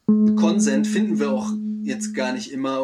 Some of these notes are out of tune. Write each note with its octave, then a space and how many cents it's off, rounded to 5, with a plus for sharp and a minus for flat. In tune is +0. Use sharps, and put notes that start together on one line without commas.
G#3 +45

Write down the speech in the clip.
Konsent finden wir auch jetzt gar nicht immer